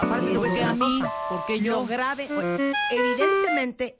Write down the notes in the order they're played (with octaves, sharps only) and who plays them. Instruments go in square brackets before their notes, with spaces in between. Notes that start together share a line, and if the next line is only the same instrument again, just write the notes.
[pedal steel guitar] F#3 A3 B3 D4
F3 A#5
E3 F#3 D#4
D#6 E6
D5 E5 A5 C6
[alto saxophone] D4
F3
C#4
G#5
B4
G4
F5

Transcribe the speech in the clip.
aparte te Eso voy a mí? ¿Por qué yo? Lo grave, evidentemente